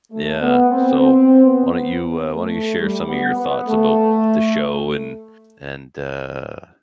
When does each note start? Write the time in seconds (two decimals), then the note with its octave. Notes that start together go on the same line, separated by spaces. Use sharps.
0.12 A3
0.41 B3
0.70 C4
1.00 C4
1.45 B3
2.34 A3
2.79 G3
3.08 B3
3.38 B3
3.68 A3